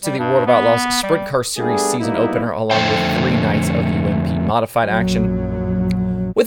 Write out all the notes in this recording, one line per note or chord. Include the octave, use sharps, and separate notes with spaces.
G3
G2
B3
G3
G3 A3 B3 D4 G#4
F#3 G3 A#3 B3 D#4 E4
F2 D3 A3 C5 G5
A#1 F#2 F#3